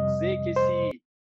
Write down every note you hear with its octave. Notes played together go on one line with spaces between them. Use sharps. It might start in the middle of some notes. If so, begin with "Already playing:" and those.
Already playing: F2 C3 G3 D#5
C5